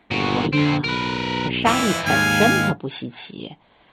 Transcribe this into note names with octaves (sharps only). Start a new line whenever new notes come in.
G1 A#2 F#4
F2 D3 C4
B1 A#4 B4
F2 E3 E4
D#2 G#2 F5 G#5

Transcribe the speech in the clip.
所以呢，这纱丽本身它不稀奇。